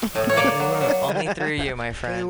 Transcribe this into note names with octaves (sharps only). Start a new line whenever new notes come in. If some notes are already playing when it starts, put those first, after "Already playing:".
A2
C#5
A#3 D5
F#3
F#3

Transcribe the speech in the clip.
They were. Only through you, my They friend.